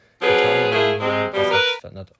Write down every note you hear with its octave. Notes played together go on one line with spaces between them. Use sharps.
F3 F#3 C4 G#4 B4
A3 E4 F4 G#4 A#4
C3 G#3 C4
B2 F3 G3
A#4 B4